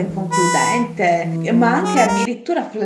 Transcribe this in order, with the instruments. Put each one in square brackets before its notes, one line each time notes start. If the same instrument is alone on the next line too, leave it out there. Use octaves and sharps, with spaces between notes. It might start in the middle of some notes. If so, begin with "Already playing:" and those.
Already playing: [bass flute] E3
[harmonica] B4
[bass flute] E3
F3
F#3
[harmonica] G#4
A4
[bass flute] G3 [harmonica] A#4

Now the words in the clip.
inconcludente, ma anche addirittura